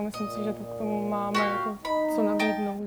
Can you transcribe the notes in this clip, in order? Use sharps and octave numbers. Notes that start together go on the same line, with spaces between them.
A#2 D#5
F#4 G4 F5
D#4 B5
D#5 G5 A5